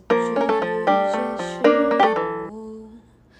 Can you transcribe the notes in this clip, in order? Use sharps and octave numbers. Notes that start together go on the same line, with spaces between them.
F3 A#3 A#4
C#4 A#4
A3 A4
F3
G3 D4 G4
A3
F3
A#3 D4 A#4
A#3
G4
A3 A4
E3